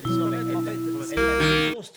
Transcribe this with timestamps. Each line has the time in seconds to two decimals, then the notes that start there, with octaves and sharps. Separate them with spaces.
0.05 B2 F#3 E4
1.17 C2 A#3
1.40 D#3